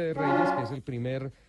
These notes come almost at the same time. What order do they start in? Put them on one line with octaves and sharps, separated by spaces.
C#4 F#3 D4 F4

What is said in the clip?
de Reyes, que es el primer